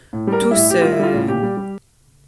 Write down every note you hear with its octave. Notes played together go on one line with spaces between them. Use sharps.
A2
G3
A#4
G3
A2 E4
A2 G4
G3 F4
E4
G3 F4
A2
A#2 G4
G3
G3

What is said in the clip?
tout, ce,